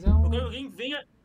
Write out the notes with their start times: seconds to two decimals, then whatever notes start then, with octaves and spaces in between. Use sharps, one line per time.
0.06 D#2